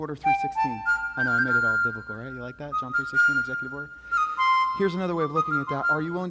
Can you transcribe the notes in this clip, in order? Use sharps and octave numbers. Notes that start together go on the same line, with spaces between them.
G5
A5
F6
G6
F6
G6
F6
D#6
F6
F6
F6
D#6
C6
D6
D#6
F6
C6
F6